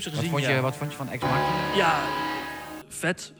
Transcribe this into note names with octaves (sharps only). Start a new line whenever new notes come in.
D3
D2 C#4 D#4 B4